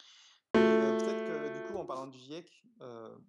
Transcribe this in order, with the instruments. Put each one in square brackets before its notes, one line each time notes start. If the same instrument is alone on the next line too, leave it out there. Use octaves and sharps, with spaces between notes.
[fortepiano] A3 [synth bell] F4 F#4